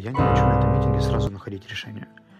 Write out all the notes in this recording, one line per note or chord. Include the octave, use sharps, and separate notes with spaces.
C2 G#2 A4 B4 B5 C#6